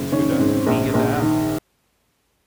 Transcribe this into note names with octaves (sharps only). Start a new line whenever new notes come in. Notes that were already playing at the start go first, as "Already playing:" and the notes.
Already playing: F#1
D#3 C#4
C4
G#2
C4
A#1
A#1
D#3